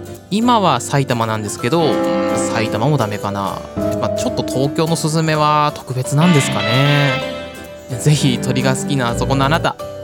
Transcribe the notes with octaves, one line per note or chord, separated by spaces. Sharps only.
G3 C4 C#4 E4
G2 E3 G#3 D#4 D#5 E5
C2 D4
E5
C4
D3 G3
A#1 C#4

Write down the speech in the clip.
今は埼玉なんですけど、うん、埼玉もダメかな。やっぱちょっと東京のスズメは特別なんですかね。ぜひ鳥が好きなあそこのあなた